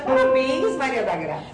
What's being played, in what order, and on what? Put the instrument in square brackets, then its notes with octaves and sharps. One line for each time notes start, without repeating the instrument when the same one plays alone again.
[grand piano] C4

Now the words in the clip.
Parabéns, Maria da Graça.